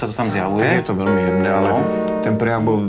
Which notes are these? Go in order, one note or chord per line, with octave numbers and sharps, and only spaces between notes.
D#3
C#4 F#4 A#4
F#3 G3 A3 D#4
D#3 C#4 D#4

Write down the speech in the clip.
sa to tam zjavuje. Tak je to veľmi jemné, ale no. ten prejav bol